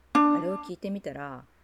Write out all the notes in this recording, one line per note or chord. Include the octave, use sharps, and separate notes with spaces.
D4